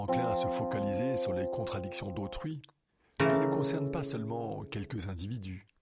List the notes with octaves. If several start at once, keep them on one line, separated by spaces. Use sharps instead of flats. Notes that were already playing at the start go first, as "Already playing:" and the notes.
F3 C4
C#3 E3 A3 A#4